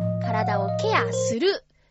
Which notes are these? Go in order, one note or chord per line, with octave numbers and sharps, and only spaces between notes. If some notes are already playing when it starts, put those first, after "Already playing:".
Already playing: A2 F3 D#5
F5
F#5
D#5
F5
D#5
C#5
A#4
C5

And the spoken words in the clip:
体をケアする